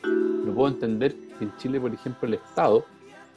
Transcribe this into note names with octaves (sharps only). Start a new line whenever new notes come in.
A3 D4 E4 F#4 G4